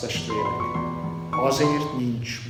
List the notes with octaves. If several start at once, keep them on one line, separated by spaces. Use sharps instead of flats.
E2
C6
B5
B2 C6
C#6
E2 C6
E2
D#3 C#6
D#3 C6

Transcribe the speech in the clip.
testvérek? Azért nincs